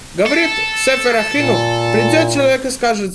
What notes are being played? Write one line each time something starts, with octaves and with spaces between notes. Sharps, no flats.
A4
A#2